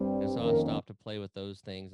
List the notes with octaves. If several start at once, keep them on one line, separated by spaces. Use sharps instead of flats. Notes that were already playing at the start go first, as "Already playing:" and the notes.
Already playing: G2 G3 C4
F2 D#3 A#3 C#4 A#4